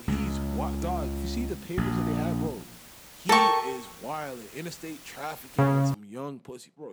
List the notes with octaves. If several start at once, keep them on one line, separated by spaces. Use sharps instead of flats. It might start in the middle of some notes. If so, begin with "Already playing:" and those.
C#2
A#1
A4 A#4 G5 C#6
C#3